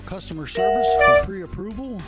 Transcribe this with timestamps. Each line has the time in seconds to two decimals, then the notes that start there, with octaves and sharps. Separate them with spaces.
0.55 A#4 E5 F#5
0.99 D5